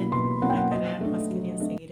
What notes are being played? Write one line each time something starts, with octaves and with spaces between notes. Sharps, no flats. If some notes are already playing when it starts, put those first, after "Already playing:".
Already playing: B2 F#3 A#3 C#4 E4 B5
B2 C6
F#3 A#3 C#4 E4 F#5
G5
F#5
F#3 D#5
A3 D4
F#3
A3 D4